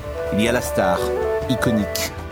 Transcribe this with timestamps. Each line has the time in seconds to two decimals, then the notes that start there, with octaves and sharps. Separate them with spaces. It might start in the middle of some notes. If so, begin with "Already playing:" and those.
0.03 D3
0.14 E3 B4
0.55 D4 D5
0.96 B3 F#4
1.17 A4
1.24 A3
1.46 A3 E5
1.58 B3 D5
1.74 A3 E5